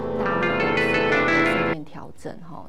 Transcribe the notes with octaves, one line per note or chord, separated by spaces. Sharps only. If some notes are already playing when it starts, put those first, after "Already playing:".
Already playing: E2 C3 E3 A3
G3
F4
A4
B4
A4
D4
E4
F4